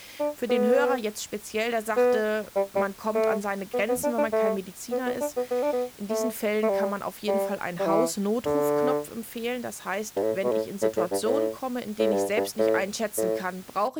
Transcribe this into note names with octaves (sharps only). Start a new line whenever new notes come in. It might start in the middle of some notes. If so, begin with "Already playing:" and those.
D4
B3
B3
G3
G3
A3
B3
B3
D4
D4
A3
B3
B3
D4
B3
B3
D4
B3
A3
A3
G3
G3
G3
E3
D3
G2
A2
B2
A2
A2
A2
G2
A2
A2
G2
G2
A2
A2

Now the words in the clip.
Für den Hörer jetzt speziell, der sagte, man kommt an seine Grenzen, wenn man kein Mediziner ist in diesen Fällen kann man auf jeden Fall einen Hausnotrufknopf empfehlen. Das heißt, wenn ich in Situationen komme, in denen ich selbst nicht einschätzen kann, brauche